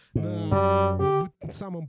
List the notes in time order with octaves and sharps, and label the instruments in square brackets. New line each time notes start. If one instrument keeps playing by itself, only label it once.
[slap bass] G#2
[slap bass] F#2 [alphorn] G3
[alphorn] G4